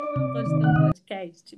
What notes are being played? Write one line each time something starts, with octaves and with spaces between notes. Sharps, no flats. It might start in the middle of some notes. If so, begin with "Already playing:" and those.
Already playing: D5
C3
D#3
F#5
C3 D#5